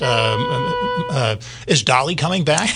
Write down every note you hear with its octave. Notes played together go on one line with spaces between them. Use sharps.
B4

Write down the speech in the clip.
Um, uh, is Dolly coming back?